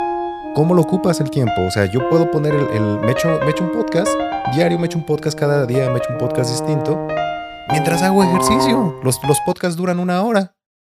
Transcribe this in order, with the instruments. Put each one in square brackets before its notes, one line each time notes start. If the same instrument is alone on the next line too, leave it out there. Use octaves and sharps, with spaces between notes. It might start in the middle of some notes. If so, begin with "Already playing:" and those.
Already playing: [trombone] F4 [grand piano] G#5
[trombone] D#4
[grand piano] F5
[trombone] F4 [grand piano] C5
[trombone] D#4 [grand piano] C5
[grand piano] C#5
D#5
C#5
C5
[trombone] D#4 [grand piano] C5
[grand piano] C#5
F5
G5
G5
[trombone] F3
D#3
[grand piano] D#5
C#5
D#5
[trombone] D#3
[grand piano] D#5
F5
[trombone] C#3 [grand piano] G5
[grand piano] G#5
[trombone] C3 [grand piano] A#5
[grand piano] C6
C6
A#5
G#5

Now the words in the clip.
cómo lo ocupas el tiempo. O sea, yo puedo poner el, el me, echo, me echo un podcast diario, me echo un podcast cada día, me echo un podcast distinto mientras hago ejercicio. Los, los podcasts duran una hora.